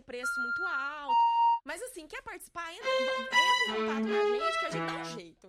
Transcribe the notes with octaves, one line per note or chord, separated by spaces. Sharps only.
F6
A#5
C5
B5
A3
G#4
E5
E3